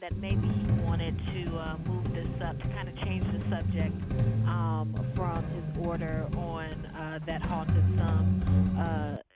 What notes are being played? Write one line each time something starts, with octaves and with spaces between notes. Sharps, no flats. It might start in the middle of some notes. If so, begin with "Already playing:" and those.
G#2
A2
F#2
G#2
C3
A2
F#2
E2
E2
C#3
D#3
E3
A2
C3
C3
C#3
C3
F#2
G#2
G#2
F#2
E2
C#3
C3
A2
C3
C#3
D#3
D#3
E3
D#3
C#3
C3
C#3
D#3
D#3
E3
D#3
F#2
G#2
F#2
E2
F#2
F#2
G#2